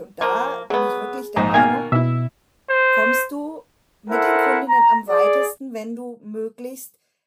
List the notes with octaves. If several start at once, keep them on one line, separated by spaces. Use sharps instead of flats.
F3 A#3
F#3 B3 G#4
A#1 G#2 D#4 C5
B2 D#3 A#3 G#5
B2 E4 E5
C5
E4 A4 A#4 C5 E5 F#5
A#5
G#4 D5